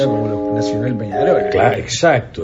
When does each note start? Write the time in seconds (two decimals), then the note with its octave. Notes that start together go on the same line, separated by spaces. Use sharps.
0.01 D4 G#4 C5 D#5 G#5
1.12 G4 G#4 D#5 F5 F#5